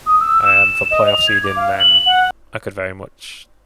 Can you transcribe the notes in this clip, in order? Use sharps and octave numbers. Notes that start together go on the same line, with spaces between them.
D#6
E6
E7
D#5
F7
G#6
D6
F5
F#7
F#5